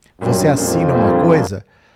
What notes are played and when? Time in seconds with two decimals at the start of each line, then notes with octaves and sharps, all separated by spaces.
0.20 F#2 A#2 G3 A#3 D4
0.57 F2 A#2 G3 A#3 D4
0.94 A#2 G3 A#3 D4
1.31 C#3 F#3 A#3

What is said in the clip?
você assina uma coisa